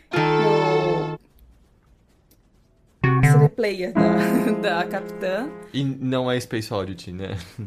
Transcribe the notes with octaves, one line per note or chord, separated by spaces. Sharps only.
D#3 F4 A4
C3 F#4
D3
F3 G#3 E4